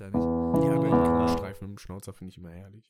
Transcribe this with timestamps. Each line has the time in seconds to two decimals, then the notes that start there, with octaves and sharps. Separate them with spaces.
0.14 E2
0.54 C#3 E3
0.92 E2